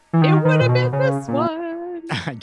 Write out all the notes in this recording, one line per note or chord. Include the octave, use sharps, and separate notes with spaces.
E3
D#3
D#3
A#2
B2
C#3
A#2